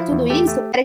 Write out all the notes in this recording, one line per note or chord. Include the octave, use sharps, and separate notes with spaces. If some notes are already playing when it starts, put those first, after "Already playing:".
Already playing: F3 E4
E2
A3 G4
A3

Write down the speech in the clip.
tudo isso era